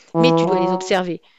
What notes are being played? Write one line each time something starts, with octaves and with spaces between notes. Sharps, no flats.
E3
F#3